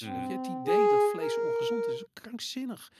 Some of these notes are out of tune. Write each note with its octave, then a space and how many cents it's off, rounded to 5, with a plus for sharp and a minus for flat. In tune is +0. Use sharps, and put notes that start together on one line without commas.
C4 -20
G#4 +0
A#4 -5